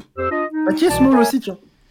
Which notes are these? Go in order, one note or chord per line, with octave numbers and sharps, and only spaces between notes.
F2 G4 C5 E6
D4 F4 D#5
D#4
C2 B2 E3 D5 A5
A#4 C#5 E5 G#5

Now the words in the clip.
Ah, qui est small aussi, tiens